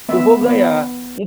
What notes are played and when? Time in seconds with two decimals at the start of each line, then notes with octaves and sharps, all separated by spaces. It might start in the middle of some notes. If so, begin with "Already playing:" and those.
0.09 B3 E5
0.42 B3